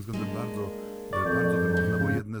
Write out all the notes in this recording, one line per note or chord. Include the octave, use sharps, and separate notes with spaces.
G#3 A#3 D4
D5 C#6
F2 G6
G#2
C#3